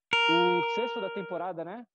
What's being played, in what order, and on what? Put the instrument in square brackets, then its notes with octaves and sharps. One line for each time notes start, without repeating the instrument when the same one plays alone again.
[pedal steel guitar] A#4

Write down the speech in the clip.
O sexto da temporada, né?